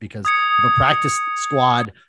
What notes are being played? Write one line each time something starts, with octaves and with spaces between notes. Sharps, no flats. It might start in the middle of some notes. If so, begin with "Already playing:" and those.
D#6 G#6 C#7